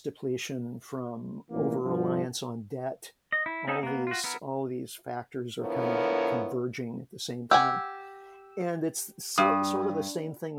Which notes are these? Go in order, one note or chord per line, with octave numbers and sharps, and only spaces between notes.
A1 A#2 D#3 E3 A#3
G2 D3 F3
D#5
E4
C4 C#4 D#4 G#4 A4
A#3 B3
F4 F#4
B3 E4 A#4
D3 F3 B3 E4 A#4 C#5
G4 F#5 G#5 E6
G2 D#6